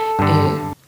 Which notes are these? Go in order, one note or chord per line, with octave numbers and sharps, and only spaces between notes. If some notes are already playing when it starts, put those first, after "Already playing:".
Already playing: A4
G2 D3